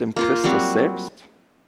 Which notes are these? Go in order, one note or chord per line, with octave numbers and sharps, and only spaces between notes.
A#3 F4 C5
F#3 G3 C4 F#4